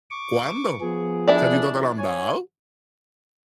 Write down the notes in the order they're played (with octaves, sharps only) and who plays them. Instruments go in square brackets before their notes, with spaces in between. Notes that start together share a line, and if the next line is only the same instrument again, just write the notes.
[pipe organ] C#6 D6
F3 B3 G#4
[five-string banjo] D4 E4 D5
[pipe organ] C#5 G#5